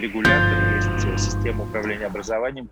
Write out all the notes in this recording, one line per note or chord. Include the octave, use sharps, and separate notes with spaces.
G1 G#2 B2 F3 G6 A6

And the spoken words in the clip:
регулятор, есть система управления образованием,